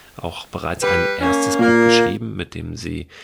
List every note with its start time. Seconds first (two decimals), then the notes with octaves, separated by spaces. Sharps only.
0.81 G3 B4
1.20 A#3 C#4
1.59 A#2 A#3